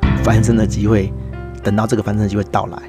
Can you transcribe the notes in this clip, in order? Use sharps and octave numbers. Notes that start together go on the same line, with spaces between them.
C2 A2 D3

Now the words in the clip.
翻身的机会等到这个翻身的机会到来？